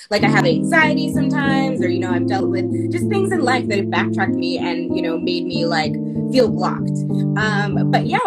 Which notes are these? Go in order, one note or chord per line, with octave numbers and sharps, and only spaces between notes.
D3 F3 A3 C4 D#4
D#3 G3 C4 D#4
D#3 G3 C4 D#4
D#3 G3 C4 D#4
D#3 G3 C4 D#4
A2 F3 C4
A2 F3 C4
A2 F3 C4
A2 F3 C4
A2 F3 A3
A2 F3 A3
A2 F3 A3
A2 F3 A3
F3 C4 D#4
F3 C4 D#4
F3 C4 D#4
F3 C4 D#4
D#3 A3 D4
D#3 A3 D4
D#3 A3 D4
D#3 A3 D4
D3 G3 D4
D3 G3 D4
D3 G3 D4
D3 G3 D4
D#3 A3